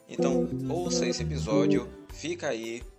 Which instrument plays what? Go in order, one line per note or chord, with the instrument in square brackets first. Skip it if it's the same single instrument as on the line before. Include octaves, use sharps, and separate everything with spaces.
[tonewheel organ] F3 B3
C3
F3 B3
D#2
D3 G3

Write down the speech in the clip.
então ouça esse episódio, fica aí,